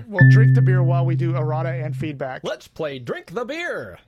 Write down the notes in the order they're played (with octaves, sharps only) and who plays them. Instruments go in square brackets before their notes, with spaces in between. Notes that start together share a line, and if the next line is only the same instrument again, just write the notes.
[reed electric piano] C3 A6